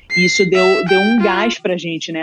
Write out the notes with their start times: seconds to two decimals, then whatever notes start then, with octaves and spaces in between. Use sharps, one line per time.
0.11 C7
0.55 E5
0.89 G5
1.20 F4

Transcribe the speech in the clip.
e isso deu, deu um gás para a gente, né?